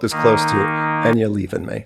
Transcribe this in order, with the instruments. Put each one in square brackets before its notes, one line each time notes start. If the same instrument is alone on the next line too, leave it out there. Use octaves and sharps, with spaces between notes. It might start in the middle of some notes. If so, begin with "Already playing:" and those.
[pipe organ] D#3 A#3 D#4